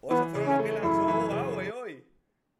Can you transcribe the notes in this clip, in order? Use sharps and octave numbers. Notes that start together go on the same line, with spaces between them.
E3 B3
C#3
C#4
A3
F#2 E4
E3
C#3